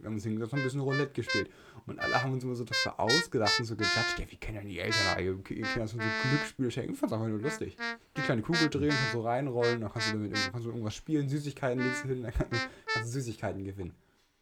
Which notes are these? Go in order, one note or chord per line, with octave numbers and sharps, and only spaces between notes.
C5
D5
C5
D5
C5
A#4
A4
F4
E4
C4
A3
A3
A#3
C4
A#3
A3
A#3
A3
C4
D4
C4
A4